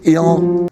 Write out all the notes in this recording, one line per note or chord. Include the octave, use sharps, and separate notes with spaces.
F#3
F3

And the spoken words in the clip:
Et en